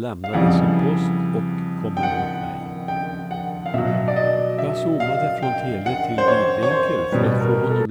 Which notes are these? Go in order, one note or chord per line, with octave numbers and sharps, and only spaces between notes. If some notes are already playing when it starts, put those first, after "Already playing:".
F5
F2 C#3 E3 G3 F#5
G5
F#5
G5
F#5
F5
B2 F#3 E5
D5
D#5
E5
F5
G5
F#5
C5
C#5
C#5
C5
B2 G3 B4
A#4
A4